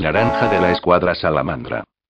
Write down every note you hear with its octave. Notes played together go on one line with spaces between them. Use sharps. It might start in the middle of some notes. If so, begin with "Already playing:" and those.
A3 C#4